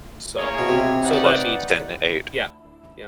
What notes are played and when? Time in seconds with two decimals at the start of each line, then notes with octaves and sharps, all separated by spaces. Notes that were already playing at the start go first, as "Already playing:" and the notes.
0.36 A#3 C#4 E4 G#4 C#5
0.59 B2
0.68 C3
1.02 D#4 G4 B4 D5 F#5